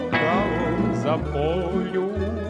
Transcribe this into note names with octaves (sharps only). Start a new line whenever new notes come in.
B1 A#2 E4 F#4